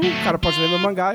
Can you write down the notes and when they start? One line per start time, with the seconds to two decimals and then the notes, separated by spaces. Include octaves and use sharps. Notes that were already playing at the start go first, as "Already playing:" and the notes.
0.02 F#3 A3
0.43 F4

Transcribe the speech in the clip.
o cara pode ler meu mangá